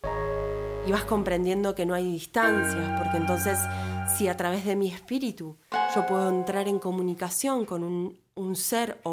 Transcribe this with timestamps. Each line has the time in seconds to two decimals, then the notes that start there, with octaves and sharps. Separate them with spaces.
0.04 G#1 G#4 C#5 D#5 A#5
2.42 F#2 E4 A#4 D#5 G5 F6 G6
5.72 C5 F#5 G#5